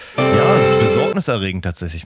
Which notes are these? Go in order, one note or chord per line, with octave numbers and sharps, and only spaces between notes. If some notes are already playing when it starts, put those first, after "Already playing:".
C3 G3 C4 A4 D5